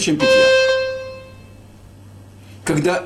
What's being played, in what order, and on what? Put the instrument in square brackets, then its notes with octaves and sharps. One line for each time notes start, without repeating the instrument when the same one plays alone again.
[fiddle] C5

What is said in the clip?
чем питья. Когда